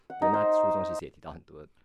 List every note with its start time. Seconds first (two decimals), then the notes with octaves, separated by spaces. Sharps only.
0.10 F#5
0.22 D#4
0.34 C5